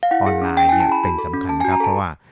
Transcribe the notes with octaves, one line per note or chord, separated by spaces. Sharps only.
F5
E4 F#5
G#4
C#4
C#4 G5
E4 G#5
A5
G#4 B5
F#4 B5
A4
C#4
C#4 A5
F#4 G#5
A#5
A4 A5